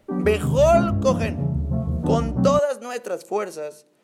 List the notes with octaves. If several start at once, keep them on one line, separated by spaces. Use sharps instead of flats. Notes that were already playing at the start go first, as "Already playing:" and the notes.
F#3 B3 D4 G4
E2
C3 D#3 G#3
C2
B2 G#3 C#4 E4
G2
E3 G3 A#3 D4
E2
C#3 E3
D2
C3 F3 A3
D#2
D#3 F#3 B3 D4
C2
B2 F#3 A3 C4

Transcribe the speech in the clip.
Bejol Kogenu, con todas nuestras fuerzas,